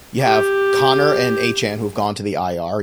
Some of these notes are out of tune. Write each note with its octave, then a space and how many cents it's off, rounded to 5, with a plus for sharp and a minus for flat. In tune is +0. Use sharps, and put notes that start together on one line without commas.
G4 +5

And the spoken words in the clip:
You have Conner and Achane who've gone to the IR.